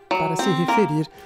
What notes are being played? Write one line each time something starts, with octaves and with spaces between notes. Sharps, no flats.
F#3
C4
A#3 A#4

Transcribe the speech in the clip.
para se referir